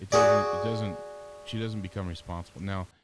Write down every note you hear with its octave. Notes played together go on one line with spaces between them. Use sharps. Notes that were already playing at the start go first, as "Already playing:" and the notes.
F#4 G#4 D5